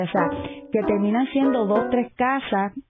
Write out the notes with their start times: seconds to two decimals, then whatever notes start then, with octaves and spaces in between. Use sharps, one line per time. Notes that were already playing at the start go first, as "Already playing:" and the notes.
0.16 C#4 D4 B4
0.82 D#4 E4 G4
1.41 C#4 G#4 B4 D#5
1.75 B3 F#4 B4 C5 F5